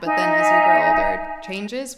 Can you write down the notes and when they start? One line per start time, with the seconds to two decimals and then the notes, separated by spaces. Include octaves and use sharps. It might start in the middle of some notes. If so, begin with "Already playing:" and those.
0.05 D#4 E5 G#5 A#5